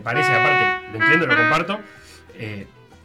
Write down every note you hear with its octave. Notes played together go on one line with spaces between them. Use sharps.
F#4
E4
D4
D#4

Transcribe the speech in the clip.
parece, aparte, lo entiendo, lo comparto, eh,